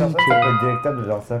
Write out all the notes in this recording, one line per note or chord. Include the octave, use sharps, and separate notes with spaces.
B5
F5
D#6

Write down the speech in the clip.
ça peut euh, être délectable de faire ça.